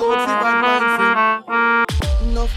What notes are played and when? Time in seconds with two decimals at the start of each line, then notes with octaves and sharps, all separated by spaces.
0.09 B3
0.26 G#3
0.43 A#3
0.62 B3
0.80 A#3
0.98 A#3
1.15 A3
1.51 A#3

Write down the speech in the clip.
out for bad mind friend. Enough